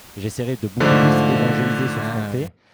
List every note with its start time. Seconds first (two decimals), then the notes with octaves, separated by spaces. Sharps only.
0.80 G#2 D3 F3 A3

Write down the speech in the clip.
j'essaierai de beaucoup plus évangéliser sur ce Ah qu'on ouais. fait.